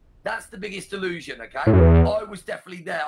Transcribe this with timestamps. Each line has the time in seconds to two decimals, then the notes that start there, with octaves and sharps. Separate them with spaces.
1.67 A2
1.73 F#2
1.80 E2